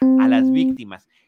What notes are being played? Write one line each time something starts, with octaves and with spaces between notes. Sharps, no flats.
C4